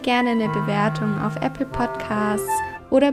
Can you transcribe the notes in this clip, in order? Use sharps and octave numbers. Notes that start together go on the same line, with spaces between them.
B5
D#3
C3
G4
A5